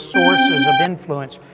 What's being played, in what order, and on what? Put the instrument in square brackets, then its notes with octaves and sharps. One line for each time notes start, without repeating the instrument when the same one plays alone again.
[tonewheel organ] C4 C#4 [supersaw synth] G5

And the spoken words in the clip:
sources of influence